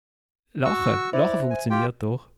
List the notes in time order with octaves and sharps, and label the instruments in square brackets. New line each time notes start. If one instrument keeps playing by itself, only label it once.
[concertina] F#4 C#6 E6
[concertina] E4 D5 [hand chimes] C5 E5
[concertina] G#5
F4 G4 G5